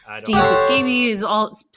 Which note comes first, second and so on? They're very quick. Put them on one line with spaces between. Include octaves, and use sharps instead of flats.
G4 F#5 C#5 A4 C6